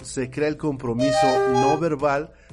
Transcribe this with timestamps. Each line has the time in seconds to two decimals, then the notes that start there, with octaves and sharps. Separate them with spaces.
0.99 D#5
1.15 G5
1.33 G4
1.54 G#5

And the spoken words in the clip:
se crea el compromiso no verbal